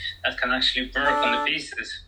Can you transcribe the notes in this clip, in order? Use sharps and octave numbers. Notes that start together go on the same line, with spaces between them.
D4 A4 D5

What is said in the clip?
that can actually work on the pieces.